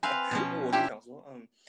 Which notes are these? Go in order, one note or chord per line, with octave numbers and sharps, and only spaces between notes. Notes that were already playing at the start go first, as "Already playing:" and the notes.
C4 B4 F5 G#5
B2 F3 C#4
D4 E4 F4 G4 E5 G5